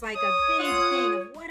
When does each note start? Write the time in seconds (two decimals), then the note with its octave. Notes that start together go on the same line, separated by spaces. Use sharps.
0.16 C#5 D#6
0.59 F4 F#5 D#6